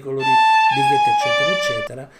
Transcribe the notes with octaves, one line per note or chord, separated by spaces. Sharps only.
A5
G#5
D5